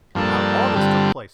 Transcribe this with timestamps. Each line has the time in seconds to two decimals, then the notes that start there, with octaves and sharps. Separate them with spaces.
0.15 G2 F3 A#3 D4 A4
0.75 G2 D3 G3 C4 F4